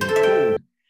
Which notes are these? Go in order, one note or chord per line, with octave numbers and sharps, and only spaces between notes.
C5
A4
E5
G5